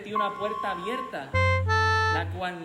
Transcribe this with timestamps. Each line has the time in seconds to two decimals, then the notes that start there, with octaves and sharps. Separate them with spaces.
0.15 C6 C#6
1.34 F#2 C5
1.69 A4